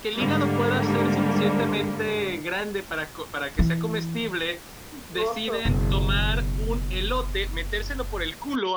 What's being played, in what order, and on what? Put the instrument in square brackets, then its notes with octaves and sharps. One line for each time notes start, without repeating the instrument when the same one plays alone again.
[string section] G#2 D3 G3 A#3
[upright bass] E3
F#1 B2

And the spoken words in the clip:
que el hígado pueda ser suficientemente grande para, para que sea comestible, deciden tomar un elote, metérselo por el culo